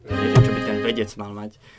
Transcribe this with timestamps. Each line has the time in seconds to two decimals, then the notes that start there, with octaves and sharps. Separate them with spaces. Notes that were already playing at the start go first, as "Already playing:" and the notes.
0.10 G2 C4 G#4 D#5